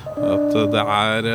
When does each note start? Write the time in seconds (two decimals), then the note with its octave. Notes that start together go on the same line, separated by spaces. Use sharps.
0.06 D#5
0.17 D4 D5